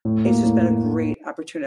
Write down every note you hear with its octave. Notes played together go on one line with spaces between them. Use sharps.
A2
A#3
A2